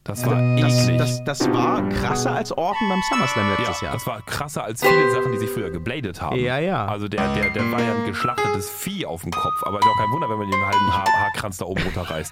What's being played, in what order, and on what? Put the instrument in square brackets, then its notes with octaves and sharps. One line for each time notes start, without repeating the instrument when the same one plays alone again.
[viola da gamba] B2 D#5
[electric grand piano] B2 C4 D4 D#4 F4 G4
B3 D4 F#4
A#1 G2 G3
B2 G#4 F#5 D#6
[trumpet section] A5 [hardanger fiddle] B5 C#6
[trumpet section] D4 D5 [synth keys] E6
[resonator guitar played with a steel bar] B3 G4 C5
[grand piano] C#2
C7
A#2
A#3
E6
G#4
[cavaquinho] D#6
B5
C5
B4
A5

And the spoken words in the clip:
Das war Also das, eklig. Das, das war krasser als Orton beim SummerSlam ja, letztes Jahr. das war krasser als viele Sachen, die sich früher gebladet haben. Ja, ja. Also der, der, der war ja ein geschlachtetes Vieh auf dem Kopf. Aber ist ja auch kein Wunder, wenn man den halben Haar, Haarkranz da oben runterreißt.